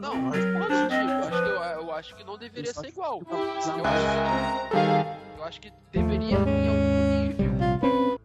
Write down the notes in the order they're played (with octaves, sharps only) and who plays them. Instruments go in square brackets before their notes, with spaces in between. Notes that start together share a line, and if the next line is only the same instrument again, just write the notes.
[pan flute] C4
[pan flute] F#3 [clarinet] A#4
[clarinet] D4 [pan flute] C5
[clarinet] C4 [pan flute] D#5
[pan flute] C#5
[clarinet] F3 [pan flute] B4
[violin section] E4 G4
[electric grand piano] C#2 E5 F#6 [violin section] A#4 D#5 G#5
[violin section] C4 A#5
[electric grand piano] D#3 G3 A4 [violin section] G#4 F5
[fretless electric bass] D#2 F3 [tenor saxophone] A3
[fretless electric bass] D#2 G#2 G#3 [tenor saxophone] G3
[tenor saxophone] C#4
[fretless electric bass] A#1 C3 G3
[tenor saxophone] F4
[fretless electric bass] C4 C#4 [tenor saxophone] B4